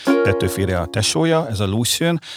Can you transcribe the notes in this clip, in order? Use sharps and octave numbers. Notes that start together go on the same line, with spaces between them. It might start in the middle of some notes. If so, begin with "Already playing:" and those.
C#4 F4 A#4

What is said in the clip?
Petőfire a tesója, ez a Lucian,